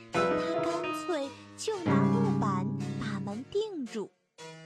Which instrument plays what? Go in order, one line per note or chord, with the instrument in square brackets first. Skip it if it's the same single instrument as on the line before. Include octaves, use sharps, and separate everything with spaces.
[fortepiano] F2 G3 F4 [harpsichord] B4 E5
[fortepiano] D#4
D#3 E4 F4
[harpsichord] D#4
[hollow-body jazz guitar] G#2 C#3 G3